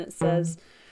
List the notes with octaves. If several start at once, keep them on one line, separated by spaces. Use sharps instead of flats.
E3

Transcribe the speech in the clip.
it says,